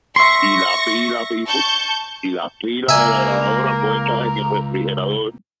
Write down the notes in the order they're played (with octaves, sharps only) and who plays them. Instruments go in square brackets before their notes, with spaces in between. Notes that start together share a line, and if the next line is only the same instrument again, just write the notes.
[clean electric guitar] E5 C6 [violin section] C#6 A#6
[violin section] A5 C#6 G6
[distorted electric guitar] C#2 [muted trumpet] A#3 [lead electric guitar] A#4 [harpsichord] E5 G#5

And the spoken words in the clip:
Y la pila, Pipo, y la pila de la grabadora puestas en el refrigerador